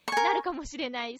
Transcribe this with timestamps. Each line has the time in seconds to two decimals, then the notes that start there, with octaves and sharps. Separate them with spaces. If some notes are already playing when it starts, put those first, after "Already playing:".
0.08 C#6
0.12 G#5
0.17 A#4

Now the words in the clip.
なるかもしれない。